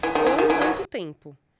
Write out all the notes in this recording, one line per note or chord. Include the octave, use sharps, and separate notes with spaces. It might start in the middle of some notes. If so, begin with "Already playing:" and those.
E3
D#3
E3
D#3
E3
F#3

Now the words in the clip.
ou tanto tempo.